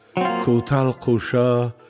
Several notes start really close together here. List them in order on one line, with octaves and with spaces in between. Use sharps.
F#3 C4 F4 A#3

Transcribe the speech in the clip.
Кӯтал қӯша